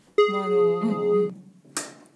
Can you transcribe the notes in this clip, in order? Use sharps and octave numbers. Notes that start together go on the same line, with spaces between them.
G#4